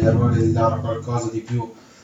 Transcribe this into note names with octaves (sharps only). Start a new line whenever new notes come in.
G2 A#2 D3 B3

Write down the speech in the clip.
errori, di dare qualcosa di più